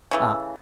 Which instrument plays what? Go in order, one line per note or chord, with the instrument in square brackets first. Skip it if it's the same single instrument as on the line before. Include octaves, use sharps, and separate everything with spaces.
[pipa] C#3 E3 A3